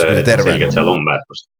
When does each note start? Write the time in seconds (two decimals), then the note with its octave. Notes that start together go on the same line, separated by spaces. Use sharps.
0.12 C#3 C#5
0.31 C#3
0.37 B4
0.50 F#3
0.62 B4
0.69 A3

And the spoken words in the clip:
selgelt seal on väärtust.